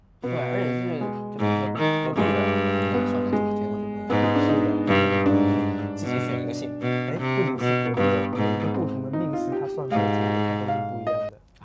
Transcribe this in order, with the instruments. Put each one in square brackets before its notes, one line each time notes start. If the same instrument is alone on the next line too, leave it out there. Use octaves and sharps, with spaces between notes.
[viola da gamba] B2 [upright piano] B3
[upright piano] G#3
[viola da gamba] G#2
D#3
[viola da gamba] G2 [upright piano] G#3
[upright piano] B3
G#3
[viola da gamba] G#2 [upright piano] B3
[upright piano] G#3
D4
D#4
[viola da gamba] G2
[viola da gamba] G#2 [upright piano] D4
[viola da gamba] B2
B2
C3
B2
[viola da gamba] G2 [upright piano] B3
[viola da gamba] G#2
[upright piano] C4
D#4
F4
G4
[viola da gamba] G#2 [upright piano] F5
[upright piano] F5
D#5